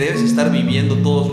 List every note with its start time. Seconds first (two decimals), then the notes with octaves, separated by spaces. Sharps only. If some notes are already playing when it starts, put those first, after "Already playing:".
Already playing: D3
0.14 A#3 C#6
0.41 F3
0.68 A2
0.94 F3